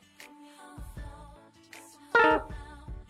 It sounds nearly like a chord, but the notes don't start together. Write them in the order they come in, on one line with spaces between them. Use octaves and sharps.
A#4 A4 D#4